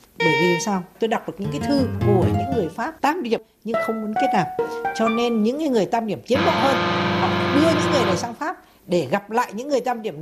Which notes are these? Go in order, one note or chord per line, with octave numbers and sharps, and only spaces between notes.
A#4
D3
A#3
G2
A#2
G#2
F5
D4
E5
F#5
A#4
G5
D6
G2 F3